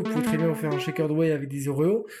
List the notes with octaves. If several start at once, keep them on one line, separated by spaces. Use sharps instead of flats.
A3
B3
A3
A3
F#4